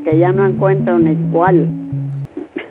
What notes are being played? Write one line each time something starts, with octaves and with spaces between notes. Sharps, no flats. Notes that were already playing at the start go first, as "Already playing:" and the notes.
Already playing: D4
C#3
A3
D3
A#3
E3
C#4
E3
C#4
C#3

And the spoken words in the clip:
Que ya no encuentro ni cuál.